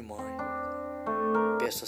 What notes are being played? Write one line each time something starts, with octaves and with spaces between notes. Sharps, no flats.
C4
D4
A3
A#4